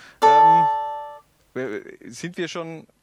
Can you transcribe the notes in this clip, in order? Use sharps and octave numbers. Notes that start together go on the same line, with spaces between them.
A4 D5